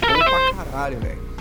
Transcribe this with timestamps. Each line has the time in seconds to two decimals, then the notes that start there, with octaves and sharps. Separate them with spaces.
0.03 A#4
0.09 A4
0.15 B4
0.21 E5
0.26 C5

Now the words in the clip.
Bom pra caralho, velho.